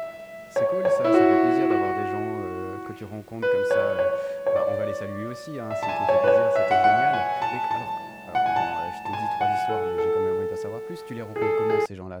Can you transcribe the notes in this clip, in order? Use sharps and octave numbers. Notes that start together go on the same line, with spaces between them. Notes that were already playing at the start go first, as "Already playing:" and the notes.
Already playing: E5
C#5
C#5
E4
F#4
F#4
B4
C#5
C#5
C#5
D5
E5
A5
G#5
C#5
B4
C#5
E5
F#5
F#5
G#5
A5
A5
F#5
G#5
A5
A5
G#5
F#5
A4
A4
G#4
A4
G#4